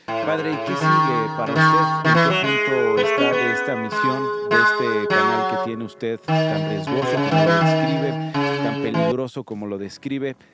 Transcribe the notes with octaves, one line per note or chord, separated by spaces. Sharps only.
A2
G#2
G#2
A2
C#3
D#3
C#3
D#3
D#3
E3
F#3
G#3
B3
A3
C#4
B3
G#3
G#3
F#3
D#3
C#3
B2
C#3
D#3
E3
D#3
C#3
E3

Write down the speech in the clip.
Padre, ¿y qué sigue para usted? ¿En qué punto está de esta misión, de este canal que tiene usted tan riesgoso como lo describe, tan peligroso como lo describe?